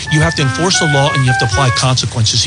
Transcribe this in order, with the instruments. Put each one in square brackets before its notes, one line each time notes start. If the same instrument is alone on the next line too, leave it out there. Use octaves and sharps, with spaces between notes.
[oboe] A5
C4
F#5
C#5
G5
F#4
C#5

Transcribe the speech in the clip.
You have to enforce the law and you have to apply consequences.